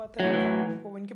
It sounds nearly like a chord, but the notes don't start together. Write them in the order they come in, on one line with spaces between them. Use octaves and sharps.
F#3 A2 D3 E3